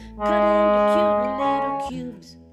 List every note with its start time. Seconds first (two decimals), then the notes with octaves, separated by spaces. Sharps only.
0.20 G#3
1.39 C#4